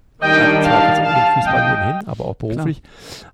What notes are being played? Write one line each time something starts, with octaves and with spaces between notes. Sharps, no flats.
D#3 G3 D4 D#5 G5
F5 A5
F5 A5
D#5 G5